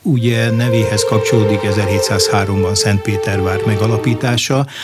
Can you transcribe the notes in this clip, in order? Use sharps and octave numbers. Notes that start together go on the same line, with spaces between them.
C5
A#4
A4
G4
G4
A4
G4
F#4
D#4
D#4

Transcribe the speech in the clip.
ugye nevéhez kapcsolódik 1703-ban Szentpétervár megalapítása,